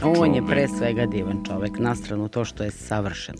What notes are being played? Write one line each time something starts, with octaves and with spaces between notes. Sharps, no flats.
G3 A3 D#4 B4 E5 B5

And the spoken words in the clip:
On čovek. je pre svega divan čovek, na stranu to što je savršen